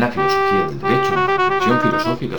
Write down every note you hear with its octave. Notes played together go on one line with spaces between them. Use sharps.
G4
G4
G4
F#4
G4
F#4
G4
F#4
D#4
D#4
D#4
E4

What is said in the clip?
la filosofía del derecho, en la reflexión filosófica